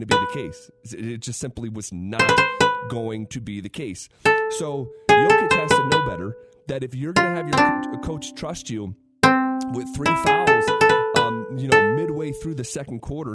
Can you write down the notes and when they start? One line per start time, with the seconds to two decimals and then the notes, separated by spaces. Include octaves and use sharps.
0.11 B4
2.19 C5
2.29 B4
2.38 C5
2.61 B4
4.25 A4
5.09 G#4
5.30 A4
5.51 C5
5.71 B4
5.92 B4
7.16 F4
7.53 C4 D4
9.23 C4
10.06 E4
10.26 G#4
10.47 A4
10.68 B4
10.81 A4
10.89 B4
11.16 B4
11.72 A4